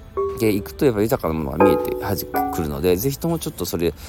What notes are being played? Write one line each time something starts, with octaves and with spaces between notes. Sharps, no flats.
G4
D4 D#4 F#4 A4 B4 A5
C#4 G#4 F#5